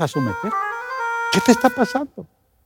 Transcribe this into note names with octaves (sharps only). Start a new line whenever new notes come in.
C5
A#4
A4
G4
G#4
A#4
B4
C5
A#4
B4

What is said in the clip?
a someter? ¿Qué te está pasando?